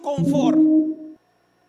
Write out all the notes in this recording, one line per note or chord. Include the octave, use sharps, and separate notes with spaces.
E3
C#4
C4
D#4